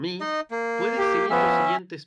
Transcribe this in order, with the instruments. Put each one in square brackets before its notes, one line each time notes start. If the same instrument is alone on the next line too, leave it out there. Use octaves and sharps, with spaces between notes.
[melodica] D#4 D#5
A#3
[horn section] G4
[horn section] F3 B3 [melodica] C#4 E5